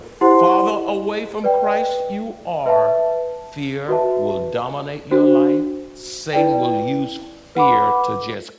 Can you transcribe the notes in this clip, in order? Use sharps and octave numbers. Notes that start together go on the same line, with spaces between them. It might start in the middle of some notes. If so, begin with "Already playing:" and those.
E4 G4 C5 F#5 C6
B4 D5 G5
B4 E5 A5
F#4 B4 E5 A5
D4 F#4 C5
E4 B4 D5 G5
B4 F#5 B5 D6